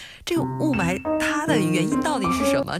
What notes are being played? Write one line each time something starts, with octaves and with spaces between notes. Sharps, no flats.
C3
E7
D#4
D#3
C4
D6
C#4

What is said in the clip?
这个雾霾。它的原因到底是什么？